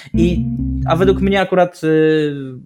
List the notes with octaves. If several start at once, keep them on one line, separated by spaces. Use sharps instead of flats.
C2 A3
A#3
A3
C3 A#3
C2 C4
C3
C2 C4